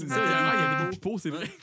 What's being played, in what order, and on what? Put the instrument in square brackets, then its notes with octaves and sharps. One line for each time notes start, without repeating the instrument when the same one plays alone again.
[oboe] C4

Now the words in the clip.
Il ça, mettait il y a- il y avait des pipeaux, c'est vrai.